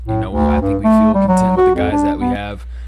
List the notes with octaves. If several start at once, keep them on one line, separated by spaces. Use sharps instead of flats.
A2
D2
G2
A3
G3
F#3
F#4
F2
D4
B3